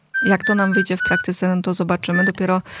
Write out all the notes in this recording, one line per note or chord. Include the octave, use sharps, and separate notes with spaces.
G6
A6
G6
G6
F#6
A6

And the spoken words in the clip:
Jak to nam wyjdzie w praktyce, no to zobaczymy. Dopiero,